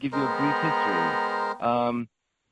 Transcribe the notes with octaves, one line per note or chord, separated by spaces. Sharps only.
G#3 B3 A#4 C5 G5 A#5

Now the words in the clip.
give you a brief history. Um,